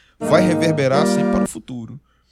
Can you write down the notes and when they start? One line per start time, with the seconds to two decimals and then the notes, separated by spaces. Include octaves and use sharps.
0.21 G#2 D#3 A#3 D#4
0.93 G3 A#3 F4 A#4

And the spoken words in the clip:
vai reverberar sempre para o futuro.